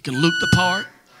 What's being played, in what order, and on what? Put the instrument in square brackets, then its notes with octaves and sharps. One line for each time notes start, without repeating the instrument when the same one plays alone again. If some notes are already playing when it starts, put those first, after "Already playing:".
[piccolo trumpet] F#6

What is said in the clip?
can look the part,